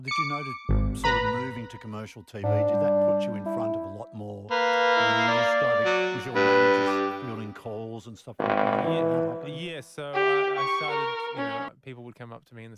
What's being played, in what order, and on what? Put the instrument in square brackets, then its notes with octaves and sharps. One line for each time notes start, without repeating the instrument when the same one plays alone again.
[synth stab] D6 C#7
G#1
B4 A#5 B5
[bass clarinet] G#2 [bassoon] D4
[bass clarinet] G3
[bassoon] E4
[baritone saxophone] A#3 [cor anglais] B4
[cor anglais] E4
D5
[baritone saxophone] F#3
[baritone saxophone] G2 [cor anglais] B4
[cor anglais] G4
[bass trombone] G#1
E3
[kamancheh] G4
C#6
A#4
C#4